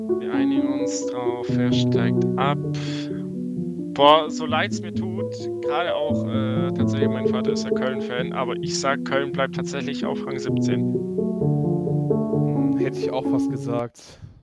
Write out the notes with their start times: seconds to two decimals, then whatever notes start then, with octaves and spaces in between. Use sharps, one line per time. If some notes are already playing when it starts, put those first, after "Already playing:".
Already playing: A3
0.09 F#4
0.33 C#4
0.56 D4
0.79 B4
1.01 B4
1.25 F#4
1.49 B2
1.71 B2
1.94 F#3
2.17 F#4
2.41 D3
2.64 D3
2.87 D4
3.10 F#3
3.33 B3
3.56 F3
3.78 D4
4.02 D4
4.25 B3
4.48 A2
4.71 G#3
4.94 A2
5.18 B4
5.40 F4
5.64 B4
5.87 D5
6.09 A2
6.33 A2
6.56 F3
6.79 A2
7.02 A3
7.25 A3
7.48 A3
7.71 A3
7.94 G#4
8.18 F3
8.41 F4
8.63 F3
8.86 B3
9.09 F4
9.33 F3
9.56 F3
9.78 B3
10.01 G#3
10.25 F4
10.48 B2
10.71 F#3
10.94 F#3
11.18 A3
11.41 D3
11.64 F3
11.86 D3
12.10 A3
12.33 D3
12.55 C#4
12.80 F#4
13.02 A4
13.25 C#4
13.48 C#3